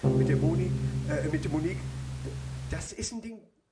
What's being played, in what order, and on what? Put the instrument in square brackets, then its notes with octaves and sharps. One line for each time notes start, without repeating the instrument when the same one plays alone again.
[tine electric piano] C#2 C3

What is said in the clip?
mit der Moni, mit der Monique. Das ist ein Ding.